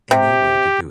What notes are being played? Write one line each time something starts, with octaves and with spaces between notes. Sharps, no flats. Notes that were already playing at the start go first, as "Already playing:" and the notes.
C3 G4